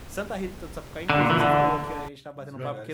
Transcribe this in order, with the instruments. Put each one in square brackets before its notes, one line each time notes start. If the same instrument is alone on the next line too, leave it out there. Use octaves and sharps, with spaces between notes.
[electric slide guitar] D3
A#2
E3
D3